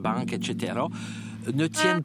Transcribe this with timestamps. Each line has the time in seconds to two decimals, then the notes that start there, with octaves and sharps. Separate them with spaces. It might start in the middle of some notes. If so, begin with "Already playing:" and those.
0.03 A1 F#3 A#3
1.78 D#4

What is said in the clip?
banques, etc., ne tiennent